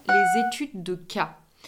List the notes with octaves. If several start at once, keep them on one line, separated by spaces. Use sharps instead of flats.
F#5